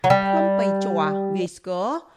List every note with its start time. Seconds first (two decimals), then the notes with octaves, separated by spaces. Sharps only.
0.04 F#3
0.10 G3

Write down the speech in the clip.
ផ្លុំបៃជ័រវាយស្គរ